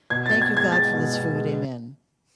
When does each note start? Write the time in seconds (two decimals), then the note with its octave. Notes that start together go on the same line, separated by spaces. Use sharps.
0.10 B2 G#6
0.26 A6
0.31 B2
0.42 G#6
0.51 G#3
0.57 G#6
0.72 G#3 A6
0.93 B2
1.13 B2
1.34 G#3